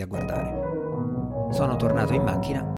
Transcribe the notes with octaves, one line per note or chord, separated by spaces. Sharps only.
B1 D#5
B1 D#5
D#3 C#5
B4
D#3 A#4
B4
B2
B1
A#2 C#5
B1 C#5
D#2 D#5
C#5
C#3 B4
D#5
B1 C#5
B1
G#1